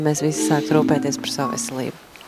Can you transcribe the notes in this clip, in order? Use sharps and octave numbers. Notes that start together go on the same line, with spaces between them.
G4 C5 F5
A3 D#4 F4 F#4 A4 A5
A4
A#2 A3 A#3 C4 D#4 F#4
F#5 E6 G6
A#3 C#6 D#6